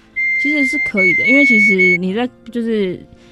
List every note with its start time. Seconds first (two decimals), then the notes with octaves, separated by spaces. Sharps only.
0.16 C7
0.97 C#7
1.11 C7
1.25 C#7
1.78 C#7